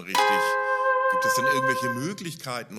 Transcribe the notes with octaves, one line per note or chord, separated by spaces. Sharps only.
G#4 C5 B5